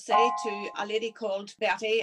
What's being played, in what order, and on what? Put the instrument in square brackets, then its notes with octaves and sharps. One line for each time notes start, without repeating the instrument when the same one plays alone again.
[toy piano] F5 F#5 G#5 C6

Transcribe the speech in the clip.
say, to a lady called Betty,